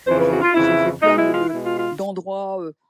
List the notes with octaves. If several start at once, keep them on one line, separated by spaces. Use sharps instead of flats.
F2 C#3 E3 C5
B4
F#4
F4
F2 C#3 E3 E4
B2 G#3 D#4
E4
F4
B2 G#3 E4
F4
F4